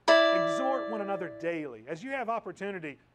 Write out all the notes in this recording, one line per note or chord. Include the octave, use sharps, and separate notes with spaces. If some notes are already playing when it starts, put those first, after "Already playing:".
E4 D5 B5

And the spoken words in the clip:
Exhort one another daily. As you have opportunity,